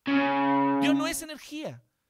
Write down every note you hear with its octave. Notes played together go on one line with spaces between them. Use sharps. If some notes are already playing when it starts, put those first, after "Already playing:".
C#3